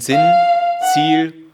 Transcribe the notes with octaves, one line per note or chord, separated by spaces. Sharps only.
F5
F#5